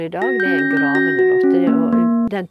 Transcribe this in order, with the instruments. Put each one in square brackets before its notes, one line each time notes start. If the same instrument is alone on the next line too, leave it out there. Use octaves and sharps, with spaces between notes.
[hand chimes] F#4 A#6
G6
C#4
A#6
C#4
G6
F#4 A#6
F#4
C#4
A#3
A#3